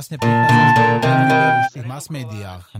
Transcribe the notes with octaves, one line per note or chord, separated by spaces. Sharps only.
A#2 A5
A#2 D3
A#2 D3
C3 D#3 G5
D#3 G3